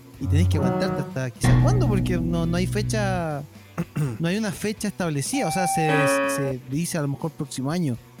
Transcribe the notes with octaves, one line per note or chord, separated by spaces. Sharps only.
F#2
D#3 F#3
E1 B1 A2
G5 D7
G5
C#3 C#4 A4 C#5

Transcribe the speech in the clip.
y tenéis que aguantarte hasta quizás cuándo, porque no, no hay fecha, no hay una fecha establecida, o sea, se, se dice a lo mejor próximo año,